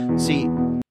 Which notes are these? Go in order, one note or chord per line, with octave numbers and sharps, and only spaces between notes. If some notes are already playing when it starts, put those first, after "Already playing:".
Already playing: B2
E2
B3
E2
B2